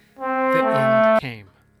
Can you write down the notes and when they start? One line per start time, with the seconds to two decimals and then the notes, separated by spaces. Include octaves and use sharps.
0.19 C4
0.63 A3